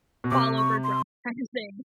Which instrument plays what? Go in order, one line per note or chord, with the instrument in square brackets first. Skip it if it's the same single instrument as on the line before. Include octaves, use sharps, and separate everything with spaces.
[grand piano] B2
[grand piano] C3 [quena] D6
[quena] C#6
C6